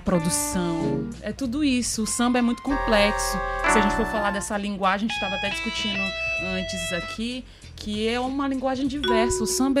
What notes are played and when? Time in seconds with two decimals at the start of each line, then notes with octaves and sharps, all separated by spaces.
0.15 D4
0.80 C#3 G3 A#3
2.03 C6
2.70 E1 G4 C5 C#5 A#5
3.64 F#3 D4 E4 A5
4.15 F4
5.10 G#5
5.52 E4
5.95 E5
9.04 F#4 B5